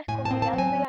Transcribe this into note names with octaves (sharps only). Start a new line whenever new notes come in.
A2 G#5
A5
C4
A5
F#3
G#5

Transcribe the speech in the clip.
es como ya desde la